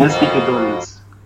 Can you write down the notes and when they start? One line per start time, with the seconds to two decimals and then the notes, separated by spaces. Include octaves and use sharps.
0.05 F2 B2 A#3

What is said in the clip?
these people don't.